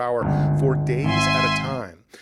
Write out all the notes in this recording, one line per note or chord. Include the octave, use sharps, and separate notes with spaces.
G1 C#2
G#1 E5 G#5 C6